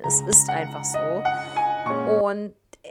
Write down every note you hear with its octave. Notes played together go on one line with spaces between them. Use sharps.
C#2 C#3 G#3 A#5
F#5
D#5
F#5
G#5
A#2 G#3 C#4 C#6